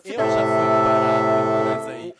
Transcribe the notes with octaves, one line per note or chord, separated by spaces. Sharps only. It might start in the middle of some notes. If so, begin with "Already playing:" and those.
A2 C3 A4 E5